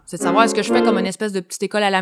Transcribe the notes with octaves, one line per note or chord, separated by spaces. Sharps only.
G#3 C#4 F#4 A4 C5
A#3 D4 F4 A4 C5